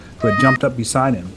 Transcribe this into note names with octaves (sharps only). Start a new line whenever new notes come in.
D#5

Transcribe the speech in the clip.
who had jumped up beside him.